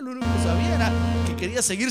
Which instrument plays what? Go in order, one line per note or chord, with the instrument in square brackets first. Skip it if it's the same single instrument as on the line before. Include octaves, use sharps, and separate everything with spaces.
[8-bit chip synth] F2 A#3